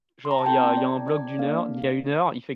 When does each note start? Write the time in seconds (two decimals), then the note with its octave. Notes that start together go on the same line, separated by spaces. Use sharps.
0.25 C6
0.31 A#5
0.39 A5
0.46 C4 E4 A4 G5
0.77 D5
1.08 D5
1.38 A#3 D4 A4 F5